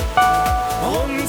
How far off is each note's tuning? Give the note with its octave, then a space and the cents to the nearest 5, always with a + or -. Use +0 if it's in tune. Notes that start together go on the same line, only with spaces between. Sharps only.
F#5 +0 D6 +0